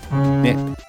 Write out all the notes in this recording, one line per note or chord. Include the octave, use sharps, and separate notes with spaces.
C#3